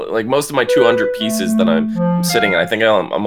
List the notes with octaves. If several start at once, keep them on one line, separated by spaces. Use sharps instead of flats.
B4
A3
A3
F3
F5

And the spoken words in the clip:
Like most of my 200 pieces that I'm, I'm sitting, and I think I'm, I'm